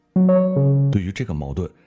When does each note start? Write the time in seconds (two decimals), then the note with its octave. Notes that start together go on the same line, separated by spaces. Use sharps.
0.16 F#3
0.29 C#5
0.56 C#3